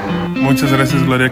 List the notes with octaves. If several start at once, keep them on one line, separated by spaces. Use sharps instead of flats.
F3
C4
D#4
E3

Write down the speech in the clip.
Muchas gracias, Gloria.